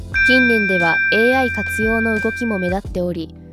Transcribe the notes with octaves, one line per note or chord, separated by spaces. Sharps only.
G6 D7